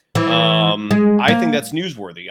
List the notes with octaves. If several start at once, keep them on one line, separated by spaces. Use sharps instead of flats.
E3
G#3
A#3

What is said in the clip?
Um, I think that's newsworthy.